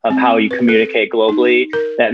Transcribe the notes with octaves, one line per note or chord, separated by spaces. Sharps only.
C4
B4
A4
D#4
A#4